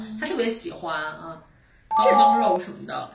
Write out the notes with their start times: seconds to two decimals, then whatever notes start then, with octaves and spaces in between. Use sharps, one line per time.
1.91 A5
1.97 D6
2.02 F#5
2.08 C#5
2.14 G#5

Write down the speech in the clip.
他特别喜欢啊，棒棒肉什么的。